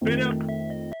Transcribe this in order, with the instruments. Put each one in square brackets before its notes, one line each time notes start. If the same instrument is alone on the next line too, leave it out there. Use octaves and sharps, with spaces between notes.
[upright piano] F2 D#3 A3